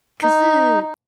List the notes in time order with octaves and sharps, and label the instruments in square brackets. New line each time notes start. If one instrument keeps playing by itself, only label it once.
[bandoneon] D#4